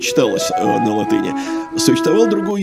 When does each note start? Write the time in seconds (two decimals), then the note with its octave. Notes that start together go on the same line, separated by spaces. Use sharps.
0.05 B4
0.25 C#5
0.38 E5
0.51 F#5
0.64 G#5
1.05 E4
1.23 C#4
1.44 E4
1.70 E4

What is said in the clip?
читалось э, на латыни. Существовал другой